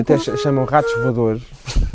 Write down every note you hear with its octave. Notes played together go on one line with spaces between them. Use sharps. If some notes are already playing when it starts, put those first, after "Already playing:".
E4
G#4
A#4